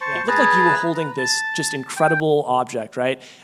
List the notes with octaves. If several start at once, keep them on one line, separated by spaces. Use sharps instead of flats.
C5 A5 C#6
G#4 B4 A5 A#5
B4 A#5
A5
G5